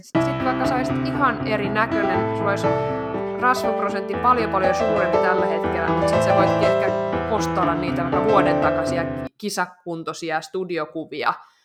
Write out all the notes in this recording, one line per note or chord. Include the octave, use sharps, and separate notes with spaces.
C2 E4
C3
D2
C3
D2
C3
C2
C3 E4
G4
A2 E4 A4
E3
C2 A4 D5
C3
G3
G3
E5
A3 D5 G5
A3
E2
E3
E2 D5 G5
C5 E5
E3
C5 E5
G3 A4 D5
G3
E2
E3
D5
A2 C5 E5
D5 G5
E3
C5 E5
G3 C5 E5
G3
E2
E3
D2
C3
D2 A4 D5
C5 E5
D3
D5 G5
E2 C5 E5
C3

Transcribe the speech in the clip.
sit vaikka saisit ihan eri näköinen, sulla olisi rasvaprosentti paljon paljon suurempi tällä hetkellä, mutta sitten sä voitkin ehkä postailla niitä vaikka vuoden takaisia kisakuntoisia studiokuvia,